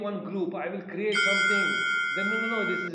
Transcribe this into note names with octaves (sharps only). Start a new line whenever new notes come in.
F6 F#6 C7 C#7 G7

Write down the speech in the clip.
one group, I will create something. Then, no, no, no, this is